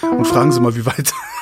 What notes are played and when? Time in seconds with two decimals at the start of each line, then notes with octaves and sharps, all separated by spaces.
0.03 E4
0.12 B3
0.21 E4
0.30 F4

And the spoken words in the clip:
und fragen Sie mal, wie weit